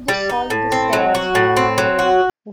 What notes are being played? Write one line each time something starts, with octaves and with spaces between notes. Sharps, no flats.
G3
D#4
A2
C4
F#3
F#4
A2
C4
F#3
F#4